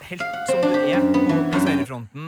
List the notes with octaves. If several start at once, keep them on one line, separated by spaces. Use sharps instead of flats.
F5
F#5
C4
D4
G4
F#2
B3
E3
F#2
G5